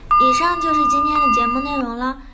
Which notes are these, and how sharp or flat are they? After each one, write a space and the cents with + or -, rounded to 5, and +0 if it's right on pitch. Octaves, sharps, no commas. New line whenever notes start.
D6 +45
D6 +45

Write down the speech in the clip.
以上就是今天的节目内容了。